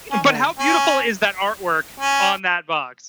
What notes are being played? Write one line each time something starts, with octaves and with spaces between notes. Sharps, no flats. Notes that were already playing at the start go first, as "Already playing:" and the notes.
C#4
C#4
C#4